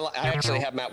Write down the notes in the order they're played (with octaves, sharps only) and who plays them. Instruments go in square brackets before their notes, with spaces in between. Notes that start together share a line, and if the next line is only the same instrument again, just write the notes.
[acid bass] C3
D3
A#2